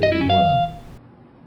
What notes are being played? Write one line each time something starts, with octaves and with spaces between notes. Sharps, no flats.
D#5
E4
C#4
F5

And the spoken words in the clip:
eles moravam.